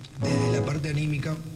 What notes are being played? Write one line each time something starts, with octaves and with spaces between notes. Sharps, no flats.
C#3 E3 G#3 B3 C#5
G#4
F#4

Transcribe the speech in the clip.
desde la parte anímica,